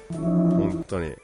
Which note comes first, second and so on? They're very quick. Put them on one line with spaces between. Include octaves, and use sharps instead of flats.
E3 E4 C#4 F3 D#4